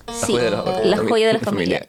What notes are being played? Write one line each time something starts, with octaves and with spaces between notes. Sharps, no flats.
A#3
F3
F#3
A2
F2